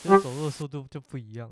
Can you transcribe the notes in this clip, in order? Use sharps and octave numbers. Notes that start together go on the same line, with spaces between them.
G3 G4